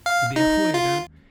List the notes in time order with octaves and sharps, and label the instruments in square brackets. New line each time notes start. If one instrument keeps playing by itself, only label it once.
[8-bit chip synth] F5
D#4
F4